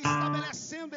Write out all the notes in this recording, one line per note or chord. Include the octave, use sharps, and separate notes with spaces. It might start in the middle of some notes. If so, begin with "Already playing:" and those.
D3